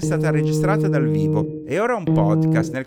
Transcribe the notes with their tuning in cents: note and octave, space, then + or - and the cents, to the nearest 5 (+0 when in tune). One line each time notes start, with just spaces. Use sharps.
D#3 -15
D#3 +40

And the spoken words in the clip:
stata registrata dal vivo e ora un podcast nel